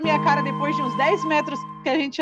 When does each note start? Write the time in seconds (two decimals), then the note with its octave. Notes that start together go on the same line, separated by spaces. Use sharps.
0.04 D#3 G#3 C6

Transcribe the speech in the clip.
minha cara depois de uns 10 metros que a gente